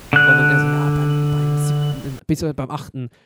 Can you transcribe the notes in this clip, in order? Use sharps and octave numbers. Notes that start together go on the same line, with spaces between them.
D3 F#6